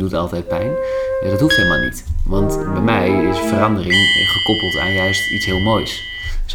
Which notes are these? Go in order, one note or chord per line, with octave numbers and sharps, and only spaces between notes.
C5
G#6
D#3 G4
B3 G#4 A#4
E4
A3
B6 C7 F#7 G7